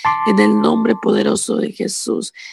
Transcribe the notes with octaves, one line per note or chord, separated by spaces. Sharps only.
A5 C6 D6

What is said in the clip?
En el nombre poderoso de Jesús,